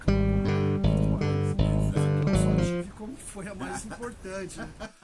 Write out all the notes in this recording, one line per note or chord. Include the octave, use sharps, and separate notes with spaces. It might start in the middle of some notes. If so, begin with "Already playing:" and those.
G#1 G3
G2 D3
G#1
G2 D3
G#1
G2 D3
G3
G#1 F#3
F3